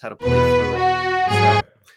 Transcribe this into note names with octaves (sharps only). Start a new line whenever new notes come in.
E2 B2 B3 B4
F#4
G#2 F#3 G#4